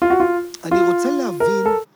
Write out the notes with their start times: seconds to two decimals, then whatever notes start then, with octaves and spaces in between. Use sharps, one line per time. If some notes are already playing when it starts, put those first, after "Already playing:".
0.02 F4
0.10 F#4
0.20 F4
0.71 F4
1.40 A#4
1.66 A4